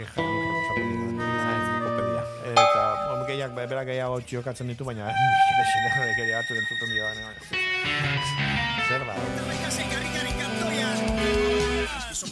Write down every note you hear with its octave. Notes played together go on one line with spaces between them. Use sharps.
E3 B5
A#2
D#4
D5
D5 G5 G#5 D#6 E6
G5
A#6
F#4
D3
C#3
B5
C#2
A#3
A4
B2 G3 B3 C4
A3
B3 G#4 C6